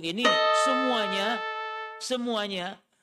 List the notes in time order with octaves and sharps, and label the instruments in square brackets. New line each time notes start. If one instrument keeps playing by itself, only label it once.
[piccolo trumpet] A4 [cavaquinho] D#5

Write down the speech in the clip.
ini semuanya semuanya